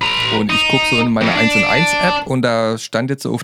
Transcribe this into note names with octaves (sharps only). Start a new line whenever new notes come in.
B4 A#5
D#4
F2
D4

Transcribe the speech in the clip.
und ich gucke so in meine 1 1 App und da stand jetzt so auf